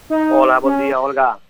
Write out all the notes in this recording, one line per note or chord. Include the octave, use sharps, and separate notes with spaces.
D#4
C#4